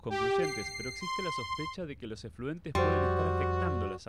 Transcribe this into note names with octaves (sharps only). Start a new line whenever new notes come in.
G4
C7
C6
F2 G3 F#4 C5 C6